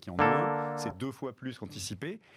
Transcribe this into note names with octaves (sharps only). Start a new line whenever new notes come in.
D3 A#3 A4